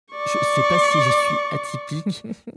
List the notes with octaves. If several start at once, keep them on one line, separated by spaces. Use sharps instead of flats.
D5 C#6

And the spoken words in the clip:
Je ne sais pas si je suis atypique.